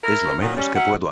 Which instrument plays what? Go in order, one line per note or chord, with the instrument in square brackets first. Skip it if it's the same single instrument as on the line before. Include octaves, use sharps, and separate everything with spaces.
[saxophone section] E4 A#4
A#2 D#3 F#3
[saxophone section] G3 [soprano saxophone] C#4
[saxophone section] F#3 C#4 E5 [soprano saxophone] F#5